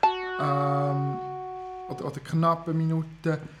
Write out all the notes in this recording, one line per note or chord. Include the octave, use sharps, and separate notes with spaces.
F#4 A5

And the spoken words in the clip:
ähm, oder, oder knappe Minuten.